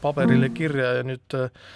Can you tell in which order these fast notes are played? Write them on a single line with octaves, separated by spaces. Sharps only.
F3 A#3 C3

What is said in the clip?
paberile kirja ja nüüd äh,